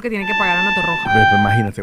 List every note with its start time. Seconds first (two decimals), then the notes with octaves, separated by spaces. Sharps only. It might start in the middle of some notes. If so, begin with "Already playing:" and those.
0.23 A5
1.07 G5